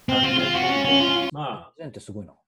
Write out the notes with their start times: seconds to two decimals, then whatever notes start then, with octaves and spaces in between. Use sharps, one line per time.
0.09 C4
0.23 F4
0.39 F4
0.54 F#4
0.69 C#4
0.85 C#4
1.00 F4